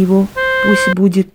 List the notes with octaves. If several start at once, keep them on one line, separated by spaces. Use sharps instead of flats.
C5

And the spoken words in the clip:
его пусть будет